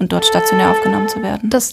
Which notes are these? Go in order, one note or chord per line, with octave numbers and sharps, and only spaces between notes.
A4